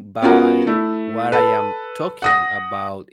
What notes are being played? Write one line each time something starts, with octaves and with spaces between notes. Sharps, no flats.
B3 C#4 F4 F#4 A#4
A3 E4
A4 B4
F#5 D#6 A#6